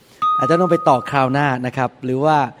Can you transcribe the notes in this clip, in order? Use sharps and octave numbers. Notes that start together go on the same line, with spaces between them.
D#6